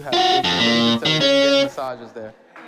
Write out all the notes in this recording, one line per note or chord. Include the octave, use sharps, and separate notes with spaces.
F4 F#4
F2
A#2
D#3
C#4